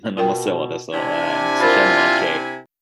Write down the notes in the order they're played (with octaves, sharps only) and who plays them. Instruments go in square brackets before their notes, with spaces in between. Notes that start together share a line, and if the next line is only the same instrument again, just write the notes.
[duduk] B2 [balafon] F4 A#4 G5
[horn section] C3 E4 G#5 [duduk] D4
[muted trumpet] F4 [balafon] A#4 C5 B5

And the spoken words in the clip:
Men när man såg det så, eh, så kände man okej,